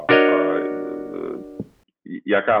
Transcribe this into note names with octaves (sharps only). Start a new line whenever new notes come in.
D4 F#4 A#4 C#5 D#5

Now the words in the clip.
uh, jaká